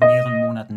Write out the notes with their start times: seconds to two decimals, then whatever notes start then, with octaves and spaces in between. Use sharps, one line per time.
0.02 D#5